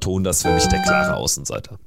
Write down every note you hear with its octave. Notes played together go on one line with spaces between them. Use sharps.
D#4 A4 B4 G5
F#3
F#3 D#5 F6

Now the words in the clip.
Thon, das für mich der klare Außenseiter.